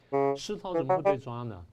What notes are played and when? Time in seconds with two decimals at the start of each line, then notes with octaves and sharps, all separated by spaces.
0.12 C#3
0.74 E3
0.90 F#3
1.05 G3